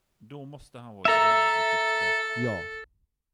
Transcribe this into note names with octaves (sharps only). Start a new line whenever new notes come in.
A4 E5 A#5